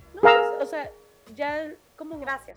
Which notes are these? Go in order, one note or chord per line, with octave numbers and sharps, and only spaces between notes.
G#4 A#4 F5 A#5 E6